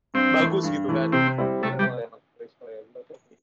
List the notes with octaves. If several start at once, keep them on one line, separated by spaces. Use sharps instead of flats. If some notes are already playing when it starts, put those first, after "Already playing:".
G2 C4
E3 A3 E4
G2
E3 A3 E4
C3 C4
G3 C4 E4
C3 A3
G3